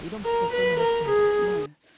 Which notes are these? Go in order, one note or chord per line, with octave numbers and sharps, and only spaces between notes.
A#4
B4
A#4
G#4